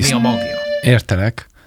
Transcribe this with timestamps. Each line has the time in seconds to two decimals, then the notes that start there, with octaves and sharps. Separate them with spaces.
0.08 A#3
0.24 D5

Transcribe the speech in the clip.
Mi a magja? Értelek.